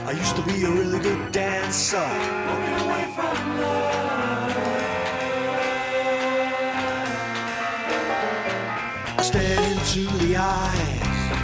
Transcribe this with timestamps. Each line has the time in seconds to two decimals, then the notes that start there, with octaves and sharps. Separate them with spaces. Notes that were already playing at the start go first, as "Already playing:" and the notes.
0.24 C#2 A#2 F#3 F4 G#4 B4
0.55 D1 F#2 A#2 E4 F#6
2.10 G#3 F#4 G#5
3.69 G#4 D5 G5
4.06 G#3 A3 E5 D6 F6
4.54 A#3 C4 G#4 A4 D#5
4.84 F2 A#4 C5
5.21 B4
5.51 D4 F#5
6.11 C4
7.60 C#6 D#6 E6 B6
7.86 D#4 E4 A4 A#4 C5 D5
8.09 G4 C#5 D#5 G5
8.21 G#3 A3 A4 C#5 D#5 F#5
8.45 G3 E4 C#5 E5 D7
8.67 G#5 A5 D#6 A#6 B6
9.19 F#4
9.58 G#4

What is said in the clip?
I used to be a really good dancer, walking away from love. I stared into the eyes,